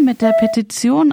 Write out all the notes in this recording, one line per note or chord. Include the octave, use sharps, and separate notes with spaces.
E5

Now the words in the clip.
mit der Petition